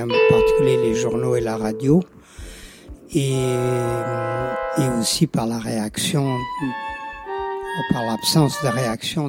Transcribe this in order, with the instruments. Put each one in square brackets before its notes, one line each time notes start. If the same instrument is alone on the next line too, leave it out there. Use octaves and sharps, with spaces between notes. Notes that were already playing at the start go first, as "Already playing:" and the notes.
[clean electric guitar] A4 B4
[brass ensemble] B4 C5 D#5 E5 G#5
[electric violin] B5
C#5 A5
G4 A#5
A#5 G#6
A#5
D5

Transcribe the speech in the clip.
en particulier les journaux et la radio, et, aussi par la réaction, ou par l'absence de réaction